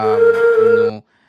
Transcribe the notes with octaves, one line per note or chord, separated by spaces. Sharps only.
A4
A#4
A#4
A4
A#4